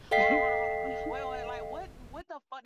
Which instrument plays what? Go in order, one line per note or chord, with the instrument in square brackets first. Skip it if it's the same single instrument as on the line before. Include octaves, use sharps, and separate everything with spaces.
[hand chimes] A4 D#5 F5 G5 B6 C7